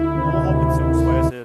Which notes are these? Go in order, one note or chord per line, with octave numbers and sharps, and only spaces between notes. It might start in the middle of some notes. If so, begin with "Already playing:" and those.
Already playing: D2 E4
C3 D#3
D2